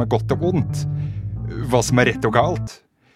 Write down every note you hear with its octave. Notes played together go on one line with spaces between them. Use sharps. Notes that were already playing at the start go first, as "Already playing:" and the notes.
Already playing: A1 A2
A1 G2 D3 F#3
G3
F#3
D3
A#1 A2
D#3
G3
C4
A3
A#1 A2 D#3